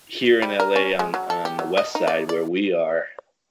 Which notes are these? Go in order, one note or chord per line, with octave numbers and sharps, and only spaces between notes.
G3
A#4
C#4
G#3
F#3
A4
G4
F#3
D#5
D#4
D5
D5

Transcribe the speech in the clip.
Here in LA on on the west side where we are,